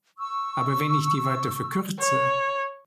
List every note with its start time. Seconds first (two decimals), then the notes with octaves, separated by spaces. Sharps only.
0.19 C#6 E6
1.99 C#5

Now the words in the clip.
Aber wenn ich die weiter verkürze,